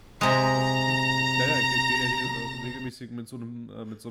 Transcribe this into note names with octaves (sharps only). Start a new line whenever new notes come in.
C3 G#3 A#5 A#6